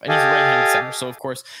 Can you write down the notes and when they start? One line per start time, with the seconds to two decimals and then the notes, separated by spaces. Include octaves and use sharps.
0.09 G4 A4 D#5 F5 G#5